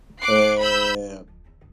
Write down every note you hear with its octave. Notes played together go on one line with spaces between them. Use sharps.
D6 F#6 C7
B5 E6 G6